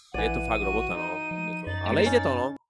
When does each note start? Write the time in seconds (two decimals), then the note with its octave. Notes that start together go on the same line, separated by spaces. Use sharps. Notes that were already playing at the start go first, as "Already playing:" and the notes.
0.14 A#1 E3 D5 F#5 D#7
0.62 F#4
0.95 D#4
1.31 F3
1.67 F#2 D#4 A6
2.06 C#4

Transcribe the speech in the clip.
je to fakt robota, no. Je to, ale ide to, no.